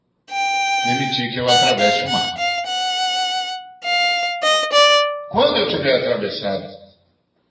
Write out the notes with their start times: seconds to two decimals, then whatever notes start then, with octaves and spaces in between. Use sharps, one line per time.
0.31 G5
1.49 F#5
1.79 F5
2.08 F#5
2.38 F5
2.67 F#5
3.84 F5
4.43 D#5
4.72 D5